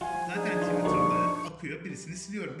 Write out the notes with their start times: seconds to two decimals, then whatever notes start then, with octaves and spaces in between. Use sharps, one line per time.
0.01 F3 F4 F#5 G#5
0.34 D4 D#4 G#4
0.62 E3 F4
0.85 D2 A#2 G3 C#6